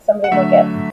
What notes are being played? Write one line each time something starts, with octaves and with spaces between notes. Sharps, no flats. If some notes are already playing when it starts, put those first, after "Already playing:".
F#5
D3 F#3 A3 E5